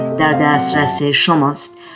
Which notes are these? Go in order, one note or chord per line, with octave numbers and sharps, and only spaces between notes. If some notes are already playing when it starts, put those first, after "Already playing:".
Already playing: C3 A3 D#5
A3
C4 F5
F#3 F#5
F#2 F#5
A5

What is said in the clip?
در دسترس شماست.